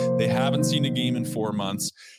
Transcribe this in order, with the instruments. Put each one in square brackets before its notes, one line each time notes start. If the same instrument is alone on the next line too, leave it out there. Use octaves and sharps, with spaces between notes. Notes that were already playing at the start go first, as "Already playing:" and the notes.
Already playing: [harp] C3 F3 A#3 C5
D#3 F#3 C4 D#4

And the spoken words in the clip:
They haven't seen a game in four months.